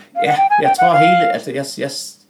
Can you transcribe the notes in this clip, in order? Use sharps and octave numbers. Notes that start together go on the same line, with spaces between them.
F5
F#5
G5
G#5
G5
F#5
F5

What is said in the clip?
ja, jeg tror hele, altså jeg, jeg